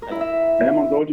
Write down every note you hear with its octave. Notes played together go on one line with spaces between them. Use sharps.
A#4
E4
E5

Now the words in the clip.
Ja, man sollte